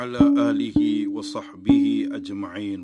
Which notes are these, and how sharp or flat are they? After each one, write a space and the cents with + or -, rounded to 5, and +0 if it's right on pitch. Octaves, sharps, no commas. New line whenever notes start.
C#4 +35
D4 +25
C#4 +25